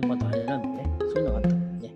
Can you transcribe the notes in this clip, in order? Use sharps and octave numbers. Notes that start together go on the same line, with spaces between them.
B3
A2
C#5
G#5
C4
D#2
G#4
C5
A#1
F3